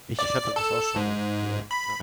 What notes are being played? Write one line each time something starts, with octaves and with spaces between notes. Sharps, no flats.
D5
A4
G#2
B5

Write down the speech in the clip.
Ich, ich hatte das auch schon ge gelesen. Ja.